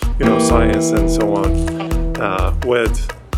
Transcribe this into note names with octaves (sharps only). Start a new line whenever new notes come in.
E3 A#3 G4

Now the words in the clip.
you know, science and so on uh, with